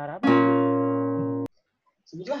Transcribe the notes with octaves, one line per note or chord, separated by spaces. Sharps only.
A#2 C#4